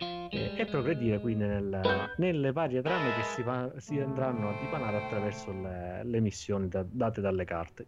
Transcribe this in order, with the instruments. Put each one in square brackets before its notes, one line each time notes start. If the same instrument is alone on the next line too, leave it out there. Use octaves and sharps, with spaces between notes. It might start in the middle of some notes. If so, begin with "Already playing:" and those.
[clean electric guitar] F3 F4
G3 G#3
G#3
[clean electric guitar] G#3 C4 F#4 [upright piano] B4 G6
[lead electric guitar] G#3 [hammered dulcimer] A#4 [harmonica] B4 D#5 [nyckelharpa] E5 A5
[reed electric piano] B2 D3 G#3 [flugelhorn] A3
[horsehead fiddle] C5 G5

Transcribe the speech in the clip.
eh, e progredire quindi nella, nelle varie trame che si, va, si, andranno a dipanare attraverso le, le missioni da, date dalle carte.